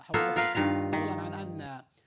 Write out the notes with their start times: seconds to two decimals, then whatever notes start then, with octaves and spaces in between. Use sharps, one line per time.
0.14 A#3 B3 F4 A4
0.36 F4 A#4 B4 F5
0.55 G2 D#3 F4 F5
0.93 D#3